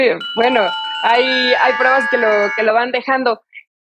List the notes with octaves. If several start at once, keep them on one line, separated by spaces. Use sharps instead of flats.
F6 F#7
A5
F6 F#7
F#7
F6
F#7
F#6 F#7
F7
F#6
F7
B5 F7
G#6
B5 A6
A5 A6
C#7
D6
B6
F6 G#6
B5
F#6 A6
B6
B5 C#7
F6 C#7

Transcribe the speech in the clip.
Bueno, hay, hay pruebas que lo, que lo van dejando.